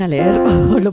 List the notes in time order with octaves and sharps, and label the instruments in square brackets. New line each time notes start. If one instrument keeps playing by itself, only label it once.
[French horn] C4 [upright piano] F4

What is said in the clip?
a leer o lo